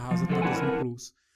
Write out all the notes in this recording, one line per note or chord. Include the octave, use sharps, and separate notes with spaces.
F3
D3 F3 G#3 A4 C5 F#5
C4 D4 E4 B4 F#5 G#5
A#4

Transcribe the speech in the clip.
házet na Disney+. Plus.